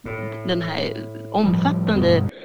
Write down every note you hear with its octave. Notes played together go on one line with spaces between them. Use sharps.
A2
A2 F3 G3
G2 B2 D3 G#3